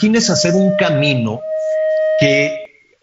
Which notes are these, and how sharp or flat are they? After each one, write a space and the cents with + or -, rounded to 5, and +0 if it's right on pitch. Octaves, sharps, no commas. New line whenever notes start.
D#5 -45
D#5 +10